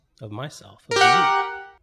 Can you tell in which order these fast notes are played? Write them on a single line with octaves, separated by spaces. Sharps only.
A#4 G4 F#5